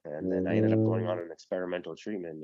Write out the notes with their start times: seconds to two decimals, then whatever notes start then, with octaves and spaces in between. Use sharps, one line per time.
0.21 F#2
0.49 A2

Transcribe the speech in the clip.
And then I ended up going on an experimental treatment.